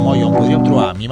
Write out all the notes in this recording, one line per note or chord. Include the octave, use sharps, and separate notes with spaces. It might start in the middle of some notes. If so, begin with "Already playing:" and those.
Already playing: A2 E3 G3 C#4
B2 G3 B3 D4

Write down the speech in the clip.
Moy o on podríeu trobar a mi